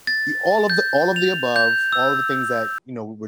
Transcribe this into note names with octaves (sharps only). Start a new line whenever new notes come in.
A6
G6
F7
G6
E6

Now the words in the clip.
all of the all of the above, all of the things that you know we're